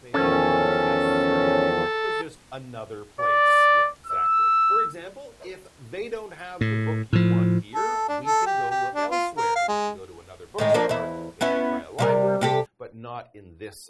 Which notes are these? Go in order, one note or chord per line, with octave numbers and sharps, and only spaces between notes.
E2 D#3 F3 C#4 A4
D5
E6
A2
A2 F3
A4
D4
A4
G4
G4
D4
F4
A#4
F5
G#3
A2 D#3 G#3
F3 A#3 D4
E2 E4
B3 C#4 E4
C3 G3 A#4
C3 G4 A4